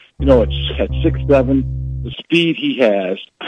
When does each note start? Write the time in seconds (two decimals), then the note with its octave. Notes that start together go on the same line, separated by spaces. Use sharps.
0.20 C#2
0.89 C2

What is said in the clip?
you know, it's at six seven, the speed he has,